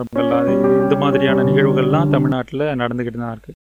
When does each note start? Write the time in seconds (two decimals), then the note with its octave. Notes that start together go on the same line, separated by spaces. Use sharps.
0.15 C#4
0.32 C#4
0.48 G3
0.64 G4
0.80 G4
0.96 G4
1.12 C#4
1.28 G3
1.44 D3
1.60 D4
1.77 G3
1.93 D3
2.09 D4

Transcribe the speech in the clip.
அது இந்த மாதிரியான நிகழ்வுகள்லாம் தமிழ்நாட்டில் நடந்துக்கிட்டு தான் இருக்குது